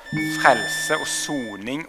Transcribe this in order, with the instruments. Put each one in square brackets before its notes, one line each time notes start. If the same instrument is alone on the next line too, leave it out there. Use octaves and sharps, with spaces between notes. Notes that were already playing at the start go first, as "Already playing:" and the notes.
[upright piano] D#3 C#7 [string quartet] A6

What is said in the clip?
frelse og soning